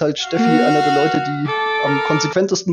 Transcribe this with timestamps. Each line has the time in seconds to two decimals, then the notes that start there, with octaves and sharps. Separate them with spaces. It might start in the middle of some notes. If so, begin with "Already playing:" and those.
0.20 F#4 F5
1.46 A4 D6
1.84 A#4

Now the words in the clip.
halt Steffi mhm. einer der Leute, die am konsequentesten